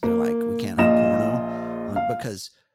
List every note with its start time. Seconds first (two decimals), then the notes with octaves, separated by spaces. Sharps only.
0.03 A#3
0.78 A#1 A#2 F4 D#5 A#6 E7
1.96 F5